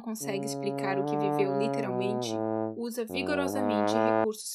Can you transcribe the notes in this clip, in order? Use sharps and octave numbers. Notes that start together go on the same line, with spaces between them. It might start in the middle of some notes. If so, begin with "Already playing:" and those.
C#3
D3
C#3
B2
A2
F#2
G#2
A2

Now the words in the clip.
consegue explicar o que viveu literalmente, usa vigorosamente recursos